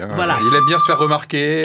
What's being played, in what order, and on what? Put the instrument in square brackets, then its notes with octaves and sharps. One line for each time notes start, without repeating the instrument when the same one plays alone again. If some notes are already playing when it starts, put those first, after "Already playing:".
[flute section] D6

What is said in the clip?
hein. Voilà. Il aime bien se faire remarquer.